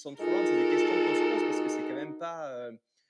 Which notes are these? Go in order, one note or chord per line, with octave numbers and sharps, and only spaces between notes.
G#3 D#4 F4 F#4 A4 A#4